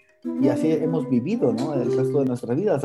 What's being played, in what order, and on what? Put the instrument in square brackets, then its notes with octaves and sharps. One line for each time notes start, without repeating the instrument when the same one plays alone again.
[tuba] B3 [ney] E4
[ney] C4
D4
B3
[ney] B3 [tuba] C4
[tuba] B3 [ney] C4
[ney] D4
C4
E4
F4
[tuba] C3 [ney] G4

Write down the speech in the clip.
y así hemos vivido, ¿no? El resto de nuestras vidas.